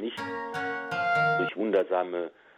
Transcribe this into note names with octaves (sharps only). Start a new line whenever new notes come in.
A#3 C#4 A#5
A#3 C#4 F#5
F3 F5
D#3